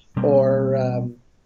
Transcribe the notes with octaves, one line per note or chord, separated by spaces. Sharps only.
B2 G3 A#3 C4